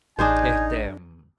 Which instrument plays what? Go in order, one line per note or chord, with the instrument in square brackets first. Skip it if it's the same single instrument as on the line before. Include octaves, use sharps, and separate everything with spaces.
[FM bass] A1 [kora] D4 G#4 C5 [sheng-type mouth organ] D#4 [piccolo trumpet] G#5